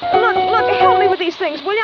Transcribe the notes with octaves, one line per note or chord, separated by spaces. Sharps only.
F5
F#4 F#5
F#4 F#5
B4
F#4 F#5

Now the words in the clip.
Look, look, help me with these things, will you?